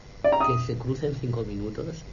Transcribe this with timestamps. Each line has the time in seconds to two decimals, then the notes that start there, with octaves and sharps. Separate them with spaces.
0.24 D5
0.32 A#5
0.40 D#6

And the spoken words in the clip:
que se crucen cinco minutos no